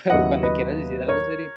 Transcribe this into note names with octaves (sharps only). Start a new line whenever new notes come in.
D#2 C#3 F#3 B3 E4 D#5 F#5
B4 D#5
A#4 C#5